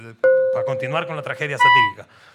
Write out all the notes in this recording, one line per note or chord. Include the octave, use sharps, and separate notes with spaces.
C5
B5